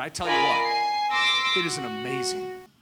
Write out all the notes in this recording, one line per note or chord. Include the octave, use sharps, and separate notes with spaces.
F4 A#4 D5 D#5 G#5 B5
G#5 C7
C6 D6 E6 A#6
F#4